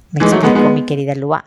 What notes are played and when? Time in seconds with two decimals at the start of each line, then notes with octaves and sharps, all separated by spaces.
0.20 E3 G#3
0.32 F#3 A3
0.43 G#3 B3
0.55 G#3 B3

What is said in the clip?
Me explico, mi querida Lua.